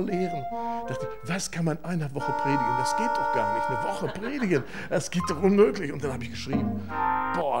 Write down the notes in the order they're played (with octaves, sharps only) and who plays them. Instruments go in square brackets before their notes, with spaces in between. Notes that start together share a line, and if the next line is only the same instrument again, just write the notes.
[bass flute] F5
A#3
C5
A4
[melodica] D4 A#4
[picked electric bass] E2 [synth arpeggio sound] C6 D#6
[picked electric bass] F1 A#3
[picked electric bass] F#2 [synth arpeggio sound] G#3 A#3
[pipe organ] C4 D#4 A#4 [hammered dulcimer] G4 A5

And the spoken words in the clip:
lehren. Da dachte ich, was kann man einer Woche predigen? Das geht doch gar nicht. Eine Woche predigen, das geht doch unmöglich. Und dann habe ich geschrieben, boah,